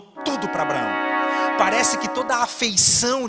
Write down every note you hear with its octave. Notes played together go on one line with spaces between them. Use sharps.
B3 C#4 D#4 F#4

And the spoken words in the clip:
tudo para Abraão. Parece que toda a afeição